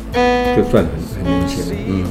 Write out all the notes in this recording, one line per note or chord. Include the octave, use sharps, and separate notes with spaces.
B3
C#4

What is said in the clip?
就算很很年轻了。嗯。